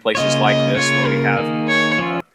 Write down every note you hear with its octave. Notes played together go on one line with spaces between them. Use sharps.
C#3 A#3 F4 C#5 D#5
D#5
C#3 A#3 F4 C#5
A#4
D#3 A#3 D#4 G#4
C#5
F3 C#4 F4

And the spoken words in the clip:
places like this where we have uh,